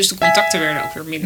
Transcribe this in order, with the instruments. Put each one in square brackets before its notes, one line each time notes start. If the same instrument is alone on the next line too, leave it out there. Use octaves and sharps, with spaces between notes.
[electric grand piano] E5 G#5 B6